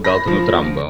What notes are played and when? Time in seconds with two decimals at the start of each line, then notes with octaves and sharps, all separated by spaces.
0.04 B5 A#6
0.27 F3